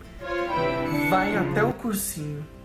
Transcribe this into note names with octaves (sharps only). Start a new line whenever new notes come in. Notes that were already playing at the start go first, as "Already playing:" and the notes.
F4 C5 C#5
C3 E3 D4 E4 B4 G5
D4 C#7
C#3 F3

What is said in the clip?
Vai até o cursinho,